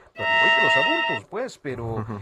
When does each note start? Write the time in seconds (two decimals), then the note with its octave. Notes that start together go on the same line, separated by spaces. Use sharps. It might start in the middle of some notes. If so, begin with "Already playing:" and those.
0.21 E5 A#5